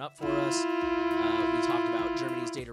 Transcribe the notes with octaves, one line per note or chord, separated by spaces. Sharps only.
E4 F4